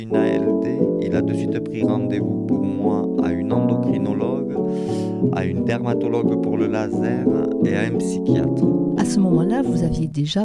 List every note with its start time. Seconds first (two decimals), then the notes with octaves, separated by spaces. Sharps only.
0.10 F#3 A3 C#4 E4 G4
0.45 G3 A#3 C#4 E4 A4
0.79 F3 A3 D4 G4 B4
1.13 A2 F3 G#3 C#4
1.47 E3 A3 D4
1.81 B2 G#3 C4 D#4
2.15 A2 F#3 B3 D4
2.49 D3 G3 C4
2.83 F#3 A3 C4 D#4
3.17 G#3 C4 E4 G#4
3.51 B2 F#3 A#3 C#4
3.85 C#3 E3 G3 C4
4.19 G3 B3 E4 G#4 B4
4.53 D3 F#3 A3
4.87 A2 F#3 A3 D4
5.22 C3 F3 G#3
5.55 B2 G3 A#3
5.89 A3 D4 G4 A#4
6.24 F3 A#3 C#4 F#4 A4
6.58 G3 A#3 D4 F4
6.92 A2 F#3 B3 D#4 F#4
7.26 A3 C4 E4 G#4
7.59 D3 F3 A#3 D#4
7.94 F#3 A3 C#4
8.28 C3 E3 G#3 C#4 F4
8.62 D3 F3 G#3 C#4
8.96 E3 G3 B3
9.30 G3 C4 F4 A#4
9.64 B2 F#3 A#3